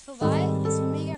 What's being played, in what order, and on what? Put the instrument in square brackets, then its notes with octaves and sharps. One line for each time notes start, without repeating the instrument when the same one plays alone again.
[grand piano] G#2 D#3 G3 C4 A4
A4